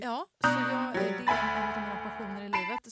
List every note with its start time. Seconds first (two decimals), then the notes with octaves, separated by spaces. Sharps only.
0.44 B2 D4 A#5 D#6 F#6 G6
0.94 F#3 G3
1.27 D2 E5 G#5 B5 A6
2.53 A5 B5 C7 D7 E7